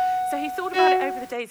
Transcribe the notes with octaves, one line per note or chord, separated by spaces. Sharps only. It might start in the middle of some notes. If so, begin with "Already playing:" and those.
Already playing: F#5
F#4